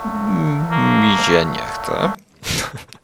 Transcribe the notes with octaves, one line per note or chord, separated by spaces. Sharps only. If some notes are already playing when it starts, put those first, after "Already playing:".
Already playing: A#2 F#3 A3
A#3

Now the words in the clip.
mi się nie chce.